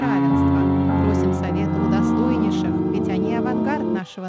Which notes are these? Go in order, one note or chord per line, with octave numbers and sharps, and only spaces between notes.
C#3
F2
F#3
F2
F#3
D#3
A#3
D#3
F#3
A2
A3
D#4
A3
F3